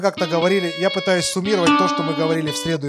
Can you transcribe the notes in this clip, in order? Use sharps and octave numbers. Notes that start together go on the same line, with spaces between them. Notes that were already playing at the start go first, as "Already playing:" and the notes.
D#4
C#5
C#4
D4
B4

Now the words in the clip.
как-то говорили, я пытаюсь суммировать то, что мы говорили в среду